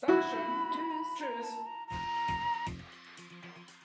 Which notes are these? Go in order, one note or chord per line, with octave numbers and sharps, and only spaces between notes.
E4 F#4 B5
A#5
B5
A#5
A5
A#5
A#5